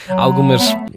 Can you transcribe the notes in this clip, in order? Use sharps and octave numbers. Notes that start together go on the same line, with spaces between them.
F#3
B3
A3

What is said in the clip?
algumas